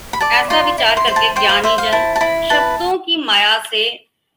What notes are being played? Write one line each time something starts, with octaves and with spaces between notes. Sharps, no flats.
B5
D5 A5
F4 C6
E4
C6
C5
A5
C5 G5
F5
C5 E5
F5
E4 A5
A5
E4 B5
B4 A5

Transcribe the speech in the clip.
ऐसा विचार करके ज्ञानी जन शब्दों की माया से